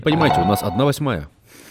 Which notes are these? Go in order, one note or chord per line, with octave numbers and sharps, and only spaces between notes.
G#5
A5
F#5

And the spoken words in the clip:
понимаете, Э, у нас одна восьмая.